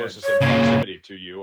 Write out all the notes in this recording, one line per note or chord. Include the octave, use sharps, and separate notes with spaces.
C#5
A#2 C#3 C#5